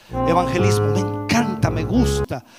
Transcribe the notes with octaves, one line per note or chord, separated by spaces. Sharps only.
A#1 C4
G#2
D4
D3 A3
A#1 G#2
C#2 G#3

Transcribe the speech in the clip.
evangelismo. Me encanta, me gusta.